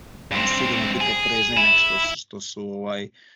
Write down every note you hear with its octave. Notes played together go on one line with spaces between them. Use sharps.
G2 C4
G#4
E4